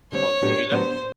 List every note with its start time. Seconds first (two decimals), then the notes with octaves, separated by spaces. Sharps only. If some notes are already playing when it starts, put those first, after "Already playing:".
0.12 D3 G3 C4 C#5
0.41 A2 F#3 B3 D4 G4
0.70 A2 F#3 B3 D4 G4 C5